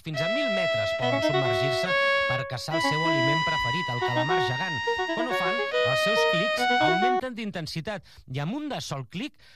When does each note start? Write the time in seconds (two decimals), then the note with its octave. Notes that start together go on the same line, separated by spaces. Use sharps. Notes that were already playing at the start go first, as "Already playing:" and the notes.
0.15 E5
1.01 B3 E5
1.12 C#4
1.23 D#4
1.34 F#4
1.45 F#4
1.87 C#5
2.73 E4 B5
2.84 C#4
3.05 E4
4.02 F#4 A#5
4.16 D#4
4.30 F#4
4.87 A#4
4.99 F#4
5.09 E4
5.19 E4
5.30 F#4 C#5
5.45 F#4
5.58 G#4
5.73 B4 D#5
6.16 A#4
6.58 B3 F#5
6.70 B3
6.81 D#4
6.87 F#4
6.91 E4
7.02 F#4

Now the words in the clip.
Fins a 1.000 metres poden submergir-se per caçar el seu aliment preferit, el calamar gegant. Quan ho fan, els seus clics augmenten d'intensitat i amb un de sol clic